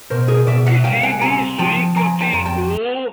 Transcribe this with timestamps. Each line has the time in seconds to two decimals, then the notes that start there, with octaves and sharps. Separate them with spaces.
0.10 B2 A#4 C5
0.28 G#4 A#4
0.47 B2 D5 E5
0.66 E5 F#5
0.84 C2 F5 G5
1.03 F#5 G#5
1.22 C3 G#5 A#5
1.58 F3 G5 A5
1.96 F3 G#5 A#5
2.21 G5 A5
2.33 F2 A#5
2.46 G5 A5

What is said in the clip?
किसी भी स्वीकृति को